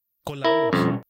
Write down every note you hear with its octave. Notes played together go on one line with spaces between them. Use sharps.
E4 A#4
F2 B2 G3 C#4